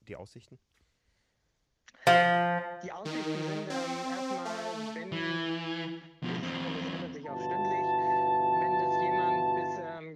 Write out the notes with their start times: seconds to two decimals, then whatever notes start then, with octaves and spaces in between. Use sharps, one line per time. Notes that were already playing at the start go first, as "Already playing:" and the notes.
2.07 F3
3.05 D#3
3.70 C4
4.45 A3
5.12 E3
6.23 B2 F3
6.43 E2 C4
7.26 G1 B2 E3 F4 A5